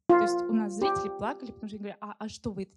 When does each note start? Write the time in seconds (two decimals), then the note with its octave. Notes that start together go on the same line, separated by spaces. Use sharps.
0.10 F4
0.82 G4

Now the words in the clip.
То есть у нас зрители плакали, потому что они говорят, а, а что вы это